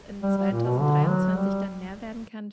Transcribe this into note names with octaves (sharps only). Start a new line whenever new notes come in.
G3
G3
A#2
B2
D3
F#3
G3